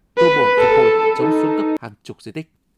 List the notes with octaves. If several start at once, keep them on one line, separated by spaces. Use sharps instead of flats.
B4
A4
D#4